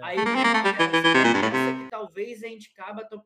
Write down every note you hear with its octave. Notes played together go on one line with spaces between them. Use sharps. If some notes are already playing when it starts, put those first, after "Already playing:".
A3
A#3
C4
A#3
A3
G3
E3
E3
E3
C3
A#2
G2
A2
C3